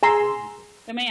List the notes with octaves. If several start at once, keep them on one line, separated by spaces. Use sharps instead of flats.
G#4 G#5 A#5 C6 E6